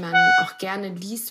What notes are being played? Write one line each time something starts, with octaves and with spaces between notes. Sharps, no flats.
F#5